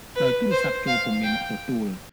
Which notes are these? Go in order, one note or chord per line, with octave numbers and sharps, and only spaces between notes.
B4
C5
F5
G5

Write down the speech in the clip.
ដោយទូរស័ព្ទចូលពុំមានអ្នកទទួល